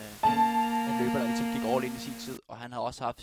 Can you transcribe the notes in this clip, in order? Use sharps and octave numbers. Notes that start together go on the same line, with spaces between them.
A#3 A5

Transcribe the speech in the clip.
øh, en løber, der ligesom gik all in i sin tid, og han har også haft